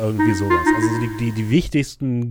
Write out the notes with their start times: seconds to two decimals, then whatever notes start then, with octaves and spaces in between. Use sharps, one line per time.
0.19 D#4
0.50 F4
0.66 D#4
0.82 E4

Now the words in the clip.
irgendwie sowas. Also die, die, die wichtigsten